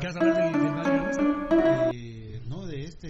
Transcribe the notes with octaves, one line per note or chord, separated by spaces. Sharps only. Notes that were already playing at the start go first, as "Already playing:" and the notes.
E4
D4
C#4
D4
E4
F#4
E4